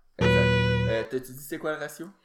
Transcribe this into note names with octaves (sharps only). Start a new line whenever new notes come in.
D#2 A#2 F#3 B4